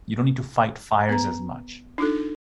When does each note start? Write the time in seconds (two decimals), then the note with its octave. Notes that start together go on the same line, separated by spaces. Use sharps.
0.92 A#5
1.09 B3 B4 A#5
1.98 D4 D#4 F4 A4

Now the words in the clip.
You don't need to fight fires as much.